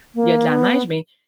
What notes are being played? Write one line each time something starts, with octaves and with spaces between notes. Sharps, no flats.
A#3
B3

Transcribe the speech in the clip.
il y a de la neige, mais